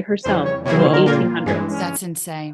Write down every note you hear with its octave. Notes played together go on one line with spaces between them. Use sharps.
F2 C#3 E3 G3 C5
C#5
C3 G3 A#3 E4 G#4 C#5
C5
A#4
A#2 G3 A#3 F4 A#4
G2 E3 G#3 G#4
C#4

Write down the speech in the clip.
herself in Whoa. the 1800s. that's insane.